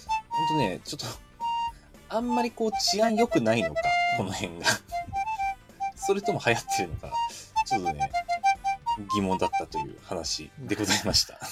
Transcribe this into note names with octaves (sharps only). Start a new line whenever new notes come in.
A5
A#5
A#5
A5
G5
F5
E5
F5
E5
E5
E5
E5
F5
F5
G5
A5
G5
G5
G5
F5
F5
G5
A#5
A5
G5
G5
G5
F5
F5
G5
G5
A#5
C6
A#5
A#5
G5
A5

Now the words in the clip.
ほんとね、ちょっと、あんまりこう治安良くないのか、この辺が。それとも流行ってるのか、ちょっとね、疑問だったという話でございました。